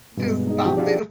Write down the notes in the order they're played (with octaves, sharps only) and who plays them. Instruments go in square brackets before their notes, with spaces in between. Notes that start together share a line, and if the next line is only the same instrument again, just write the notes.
[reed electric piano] G2 B2 G#3
[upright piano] D#4 G#4
A#1 F3 G4
[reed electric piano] F4 F#4 D5